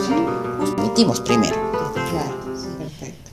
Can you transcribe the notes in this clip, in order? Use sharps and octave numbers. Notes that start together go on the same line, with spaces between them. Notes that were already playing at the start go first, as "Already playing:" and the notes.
Already playing: C#3 G3 G4
A#3
B2
B2
G3
A#3
B2
B2
F3 G#3 G#4
G#3
A3 A4
C3
B3 B4
C3
F3 C4 C5
G#3
C3
C3
G3